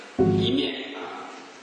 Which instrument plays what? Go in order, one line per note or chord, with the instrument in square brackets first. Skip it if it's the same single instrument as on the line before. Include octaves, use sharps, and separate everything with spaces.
[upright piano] G#1 G#2 F3 F#4